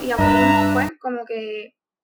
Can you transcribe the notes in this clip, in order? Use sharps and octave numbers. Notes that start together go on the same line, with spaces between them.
G2 D4 B4 E5 A#5